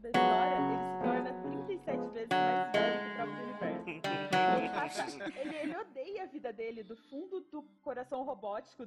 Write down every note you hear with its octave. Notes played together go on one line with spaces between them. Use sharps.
F3 F#3 G#3 B3
C#3
F3 G#3 B3
C#3
F3 G#3 B3
D3 F#3
F3 G#3 A3 C4 E4
D3
F3 A3 C4 E4
D3 G3
F#3
F3 A3 C4 E4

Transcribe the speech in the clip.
da história, ele se torna 37 vezes mais velho que o próprio universo. e ele, passa, ele, ele odeia a vida dele do fundo do coração robótico